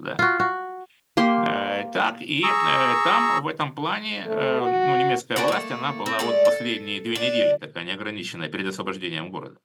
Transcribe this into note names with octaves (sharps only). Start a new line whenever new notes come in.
F4 F#4
F#4
A#3 G4 C6
G#4 A#5 C#6 E6
A3
F#4
C#4 F#4 D5 G5
A3 A#3
C4
G#3 A3 D5
A4
D4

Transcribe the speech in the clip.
да. Так, и там в этом плане, ну, немецкая власть, она была вот последние две недели такая неограниченная перед освобождением города.